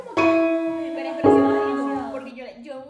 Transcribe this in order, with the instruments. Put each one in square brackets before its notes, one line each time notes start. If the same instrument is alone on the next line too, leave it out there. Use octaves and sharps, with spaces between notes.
[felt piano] E4 C#6 D#7
[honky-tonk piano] C#4 G#4